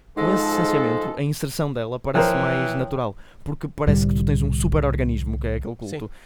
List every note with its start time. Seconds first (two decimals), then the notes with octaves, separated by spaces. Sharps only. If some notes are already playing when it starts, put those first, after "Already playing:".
0.17 G#2 F3 G#3 A4
2.15 E3 F3 A#4 C5 C#5 G5
3.87 C2 A2 D3 G3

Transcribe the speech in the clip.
com esse distanciamento, a inserção dela parece mais natural, porque parece que tu tens um super organismo, que é aquele culto,